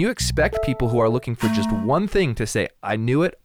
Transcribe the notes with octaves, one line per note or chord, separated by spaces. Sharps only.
B1
A4 E5
A3 A#5